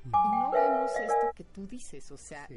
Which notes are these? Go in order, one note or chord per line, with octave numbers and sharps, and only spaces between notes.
G#5 D6
G5
A#4 B4 C#5 E5 F5 G#5
D#5 F5
A#4 D5 G#5